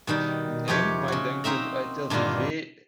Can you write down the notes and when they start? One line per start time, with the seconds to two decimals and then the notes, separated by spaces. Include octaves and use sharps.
0.07 B2 D#3 G3 D#4
0.68 F2 C3 G4 C#5
1.08 C#3 F#4
1.44 A#3 C4 D#4 E5 A#5
2.10 G2 A#2 D3 D#3 F4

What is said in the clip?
Nee, maar ik denk dat het LVV